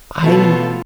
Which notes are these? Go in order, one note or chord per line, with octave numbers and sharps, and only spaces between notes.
B2 E3 F3 A3 F4 A4